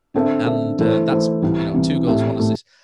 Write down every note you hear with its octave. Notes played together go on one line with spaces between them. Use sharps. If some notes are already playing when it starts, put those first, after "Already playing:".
D3 C4 A4 E5
D3 C4 A4 E5
E3 A3 E4 A4 C5
E3 A3 E4 A4 C5
C2 C3 E3 C4
C2 C3 E3 C4
A2 A3 C4 G4 E5
A2 A3